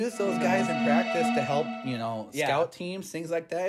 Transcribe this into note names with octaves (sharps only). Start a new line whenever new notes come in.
A#3 E5 F#5